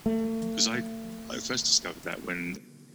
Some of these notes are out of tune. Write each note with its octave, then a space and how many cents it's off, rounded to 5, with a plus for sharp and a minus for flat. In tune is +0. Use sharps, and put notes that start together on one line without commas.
A3 +40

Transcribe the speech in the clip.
Because I, I first discovered that when